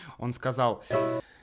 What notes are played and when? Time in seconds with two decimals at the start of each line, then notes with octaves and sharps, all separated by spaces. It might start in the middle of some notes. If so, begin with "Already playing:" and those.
0.91 B2 E4 G4 C#5 D#5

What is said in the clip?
Он сказал,